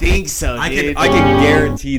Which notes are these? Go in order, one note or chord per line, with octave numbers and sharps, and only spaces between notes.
G1 C#3 G3 C#4 G4